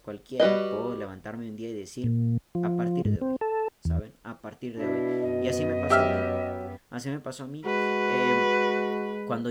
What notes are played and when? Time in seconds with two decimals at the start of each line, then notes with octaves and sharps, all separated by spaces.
0.40 G3 F#4 B4 D#5
2.04 A#2
2.55 F3
3.05 G#2
3.21 C4
3.41 A4
3.85 E2
4.77 B2 D4 E4
5.21 F#2 B3 D#5
5.90 F#3 G4 E5 F6
7.65 G#3 F#4 B4